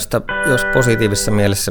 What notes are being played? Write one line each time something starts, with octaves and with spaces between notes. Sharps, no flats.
G3 B4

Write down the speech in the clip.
sitä, jos positiivisessa mielessä